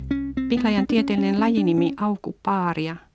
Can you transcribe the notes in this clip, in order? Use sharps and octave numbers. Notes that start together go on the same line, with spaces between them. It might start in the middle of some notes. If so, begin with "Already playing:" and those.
Already playing: C2 C3
C#4
C4
B3
C4
D4
C#4
C#4
C#4
D4
C#4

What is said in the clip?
Pihlajan tieteellinen lajinimi aukupaaria